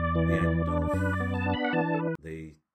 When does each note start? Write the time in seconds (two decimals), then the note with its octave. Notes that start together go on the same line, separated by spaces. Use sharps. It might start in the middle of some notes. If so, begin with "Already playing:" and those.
Already playing: E2 D5
0.15 E3
0.41 E2
0.67 D4
0.82 D5
0.93 F#2 B4
1.13 D5
1.20 B3
1.34 A5
1.46 D4
1.54 B5
1.65 F#5
1.73 E3 A5
1.94 A4
1.99 B4